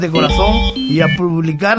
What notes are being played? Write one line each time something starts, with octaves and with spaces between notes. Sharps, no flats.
F3 B3 C#4 F#4 C#5
G1 C#2 G3 A#4 G#5 A5
C4
D3 F#3